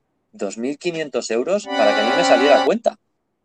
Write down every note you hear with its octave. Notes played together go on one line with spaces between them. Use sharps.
C4 C#4 G4 D5 F#5 B5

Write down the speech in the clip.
2.500 euros para que a mí me saliera cuenta.